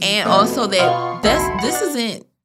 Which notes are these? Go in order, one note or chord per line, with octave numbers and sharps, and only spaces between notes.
F2 B2 A3 B3
B2 B3 F4 C6 C#6 F6
A1 D2 B2 E4 A4 C6
B2 F#5
D4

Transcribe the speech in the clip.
and also that that's this isn't